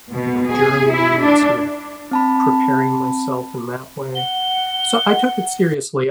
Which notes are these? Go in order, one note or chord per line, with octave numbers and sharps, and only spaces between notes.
B2
G#4
E4
D4
C4 A5 B5
F#5 G7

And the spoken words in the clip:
you know journaling and sort of preparing myself in that way. So i took it seriously.